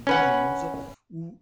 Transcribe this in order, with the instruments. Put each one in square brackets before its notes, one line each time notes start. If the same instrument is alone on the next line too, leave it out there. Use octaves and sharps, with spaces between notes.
[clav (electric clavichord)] C#4 B4 F#5